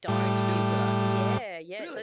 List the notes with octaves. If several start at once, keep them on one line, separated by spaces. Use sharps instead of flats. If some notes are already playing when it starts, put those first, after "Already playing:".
A2 G3